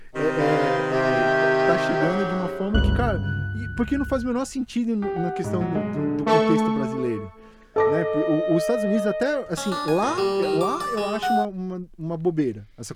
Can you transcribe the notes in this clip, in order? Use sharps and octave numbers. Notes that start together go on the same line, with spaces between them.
C3 D#3
B4 F5 C6
G4 E5
G#2 C#3 F#3
G1 C#2 F#6
G4
F#5
G#2
F#3
G#3
D3
A3 A4 C#6
A4 D#5 D6 A#6
C#4
D4
G#5
A#2
G3
D#3
D6
D5
G#3
F#5